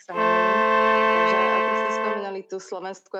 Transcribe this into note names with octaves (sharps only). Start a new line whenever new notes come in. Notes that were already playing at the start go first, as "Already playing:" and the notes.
A3 C5